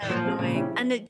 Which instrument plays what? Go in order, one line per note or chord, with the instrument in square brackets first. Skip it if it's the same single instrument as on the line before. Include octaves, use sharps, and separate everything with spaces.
[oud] E3
[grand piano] A#2 [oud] F3
[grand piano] G#3 C4
[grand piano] A#2 [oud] C#3
[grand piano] G3 C#4 E4